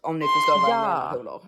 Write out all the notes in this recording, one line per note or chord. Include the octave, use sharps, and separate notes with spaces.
C6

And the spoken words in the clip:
Om ni förstår vad jag menar polor.